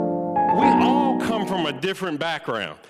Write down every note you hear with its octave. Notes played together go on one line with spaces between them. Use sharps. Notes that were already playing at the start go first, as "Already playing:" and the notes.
Already playing: F3 A3 D4 F4
G#5
A5
F#3 B3 D#4 G#5 A#5
A#5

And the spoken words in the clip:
We all come from a different background.